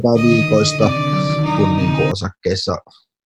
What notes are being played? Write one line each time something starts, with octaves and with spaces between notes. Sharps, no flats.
D3 D#5
D#3
D#3
D3
C3 D5
D3
F#3
D#3
D3 D#4
C3 D#4
D3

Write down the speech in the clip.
tai viikoista, kun niin kuin osakkeissa